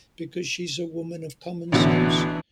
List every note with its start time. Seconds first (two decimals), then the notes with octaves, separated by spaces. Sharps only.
1.72 A1 B2 D3 E3 D4 E4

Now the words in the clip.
because she's a woman of common sense